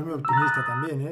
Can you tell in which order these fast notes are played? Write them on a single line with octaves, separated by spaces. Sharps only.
E6 A#5 A6 F#6 D#6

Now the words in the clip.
es muy optimista también, ¿eh?